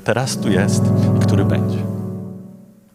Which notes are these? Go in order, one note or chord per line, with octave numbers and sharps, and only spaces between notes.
G#2 B2 D3 F#3 A3